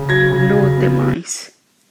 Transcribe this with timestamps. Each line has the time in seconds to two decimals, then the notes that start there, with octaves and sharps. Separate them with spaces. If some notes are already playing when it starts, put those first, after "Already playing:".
Already playing: C#3
0.09 F#3 G#6 A#6
0.31 C#3
0.55 C#3
0.78 B3